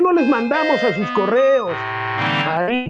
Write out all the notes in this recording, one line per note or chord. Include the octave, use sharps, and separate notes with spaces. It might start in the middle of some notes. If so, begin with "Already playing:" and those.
C5 G#5
C5 D#5 F5
B3
D#6
A2 C3
D3 E3 G3 A#3 C4 D#4